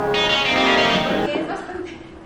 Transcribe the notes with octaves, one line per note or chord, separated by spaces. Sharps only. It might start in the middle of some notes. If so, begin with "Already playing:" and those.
Already playing: F2 C#3 G#3
D#4
C#4
F2 C3 G3 A#3 C4 D#4
C4
C#4
C#4
D#3
D#3 G#3